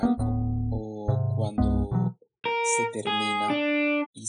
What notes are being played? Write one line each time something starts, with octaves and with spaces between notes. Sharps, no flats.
A#3 B3
D1 A2 B3
G#2 C3
C2 G2 G#3 B3
B2 E3 F#3
A#4
G#4
D4